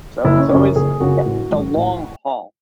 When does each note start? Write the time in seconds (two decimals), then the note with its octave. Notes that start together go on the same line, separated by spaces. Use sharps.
0.25 F#1 E4
0.38 C#4
0.50 F#2 C#3 C#4
0.76 F#1 G#4
1.00 F#2 C#3 F#4
1.25 A1
1.51 G#2 D#3 F#3
1.76 A1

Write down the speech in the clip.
So it's always you get the long haul.